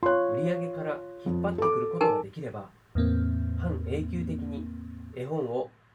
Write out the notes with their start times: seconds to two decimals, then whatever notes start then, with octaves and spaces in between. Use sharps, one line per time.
0.03 F4 C#5 C6 F#6
1.26 F2
1.58 A4 D6
2.01 D#4 A#4 G#5
2.95 E2 A2 A#3 C4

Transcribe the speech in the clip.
売り上げから引っ張ってくることができれば半永久的に絵本を